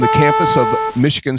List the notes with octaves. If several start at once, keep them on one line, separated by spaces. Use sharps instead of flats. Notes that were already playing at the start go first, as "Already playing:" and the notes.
A4